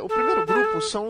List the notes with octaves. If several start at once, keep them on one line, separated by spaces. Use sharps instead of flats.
A4
A4
G#4
A4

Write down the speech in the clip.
o primeiro grupo são